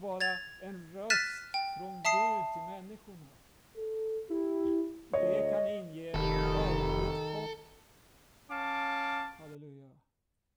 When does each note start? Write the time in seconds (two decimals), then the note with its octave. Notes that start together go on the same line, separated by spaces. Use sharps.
0.20 G#6 A6 F7
1.10 F6 F#6 A6 B6 D#7 E7
1.54 G5
2.05 E5 A5 D#6 C7
3.76 A4
4.30 E4 G4
5.13 D2 C#5 D#5
6.14 F1 D#3 G4 A4 A#4 B5
8.50 C#4 F5 A5 D6